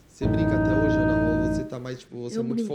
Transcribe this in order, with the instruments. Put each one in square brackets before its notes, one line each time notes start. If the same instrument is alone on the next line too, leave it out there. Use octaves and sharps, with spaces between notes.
[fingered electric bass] A1 F#2 A2 [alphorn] D#4